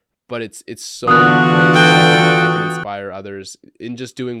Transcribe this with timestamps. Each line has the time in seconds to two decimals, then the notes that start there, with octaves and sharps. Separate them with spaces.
1.08 D3 E3 B3 D4 F4 F#4 D#6 F#6
1.72 A4 G5